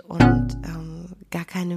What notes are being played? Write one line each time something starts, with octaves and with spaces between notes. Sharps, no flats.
G1 A#2 B3 C#4 F#6